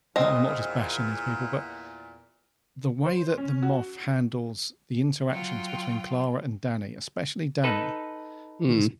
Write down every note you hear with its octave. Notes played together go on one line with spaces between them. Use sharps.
E2 A#2 C4 D#5
C5
C#4
F#4
F#3 F4 G5
D#4 A4 B4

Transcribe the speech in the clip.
not I'm not just bashing these people, but the way that the Moff handles the interactions between Clara and Danny, especially Danny, is Mm.